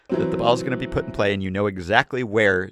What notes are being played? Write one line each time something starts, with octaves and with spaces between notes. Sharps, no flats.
E3 F#3 C4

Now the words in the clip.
that the ball is going to be put in play and you know exactly where